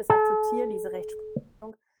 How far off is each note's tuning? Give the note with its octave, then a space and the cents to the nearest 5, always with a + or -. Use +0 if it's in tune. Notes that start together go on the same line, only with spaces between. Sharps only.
A4 -40 A5 +40